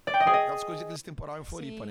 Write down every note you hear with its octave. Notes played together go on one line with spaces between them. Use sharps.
D5
G5
D#5
G#4
D#5